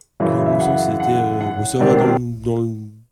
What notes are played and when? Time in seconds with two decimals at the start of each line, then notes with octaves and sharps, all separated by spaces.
0.20 F#2 C#3 E3
0.46 E5
0.60 F#5
1.00 F#5
1.41 F#5
1.80 G#2 D#3 G3 C4 D5
1.91 C5
2.01 A#4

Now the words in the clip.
qui, à mon sens, c'était. euh, bon, ça va dans, le, dans le-